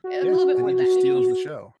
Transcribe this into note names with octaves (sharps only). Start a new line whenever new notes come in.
F#4